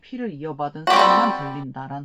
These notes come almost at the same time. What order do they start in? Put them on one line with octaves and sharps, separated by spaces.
F#4 G4 C4 G3 A4